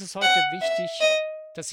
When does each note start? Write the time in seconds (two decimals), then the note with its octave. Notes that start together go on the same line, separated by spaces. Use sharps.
0.22 F#5
0.61 E5
1.00 D#5